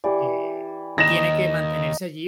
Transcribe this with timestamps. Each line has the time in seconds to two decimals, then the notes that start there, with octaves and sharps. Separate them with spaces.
0.04 E3 G4 D5
0.98 D#2 D#4 A#6 E7